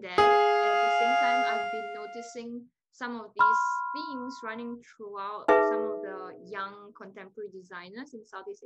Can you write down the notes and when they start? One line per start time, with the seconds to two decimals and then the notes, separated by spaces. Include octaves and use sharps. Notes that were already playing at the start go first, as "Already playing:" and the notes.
0.18 G#4 F5
3.39 B5 C6 F6
5.48 D#4 G#4 B4 E5